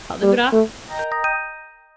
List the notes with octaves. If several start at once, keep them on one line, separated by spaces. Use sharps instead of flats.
G3
A3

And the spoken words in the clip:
Ha det bra.